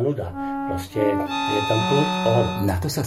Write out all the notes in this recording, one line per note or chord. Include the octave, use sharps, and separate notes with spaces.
C#4
D4
C#4 A5 D#6
F#3